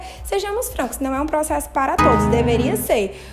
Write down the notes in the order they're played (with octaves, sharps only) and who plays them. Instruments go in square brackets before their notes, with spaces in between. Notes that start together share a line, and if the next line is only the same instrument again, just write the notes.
[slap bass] D#2 [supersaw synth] C3 G#3 B3 [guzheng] D#4 G#4 B4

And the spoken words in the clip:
sejamos francos, não é um processo para todos, deveria ser.